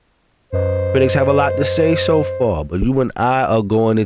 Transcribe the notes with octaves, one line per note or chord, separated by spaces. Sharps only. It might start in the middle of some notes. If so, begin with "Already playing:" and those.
F#2 B4 C5 D#5